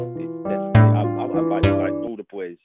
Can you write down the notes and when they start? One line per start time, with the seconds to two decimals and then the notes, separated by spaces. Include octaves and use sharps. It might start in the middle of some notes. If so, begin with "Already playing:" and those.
Already playing: B2 F4
0.15 E3
0.45 G3
0.75 A2 D4
1.04 F4
1.34 E3
1.63 G2 D4